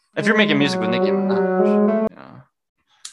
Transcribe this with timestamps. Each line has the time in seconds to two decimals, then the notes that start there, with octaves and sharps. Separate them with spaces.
0.16 G#3
0.58 F#3
1.01 G3
1.30 F#3
1.59 G#3
1.87 A3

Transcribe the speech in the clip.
If you're making music with Nicki Minaj, you know.